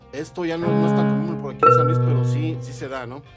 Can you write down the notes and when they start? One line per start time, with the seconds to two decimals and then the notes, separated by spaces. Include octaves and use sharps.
0.62 C#3 G#3
1.63 B2 A#4 B4